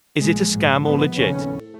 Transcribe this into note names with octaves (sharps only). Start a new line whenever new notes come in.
A#1 A#2 G#3
A#1 G#2
A#1 G#2 B3
D#2 C#3 C#4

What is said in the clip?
Is it a scam or legit?